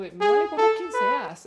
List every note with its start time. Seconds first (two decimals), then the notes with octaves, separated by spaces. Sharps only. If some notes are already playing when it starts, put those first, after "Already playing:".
0.21 G#4
0.58 A4
0.94 B4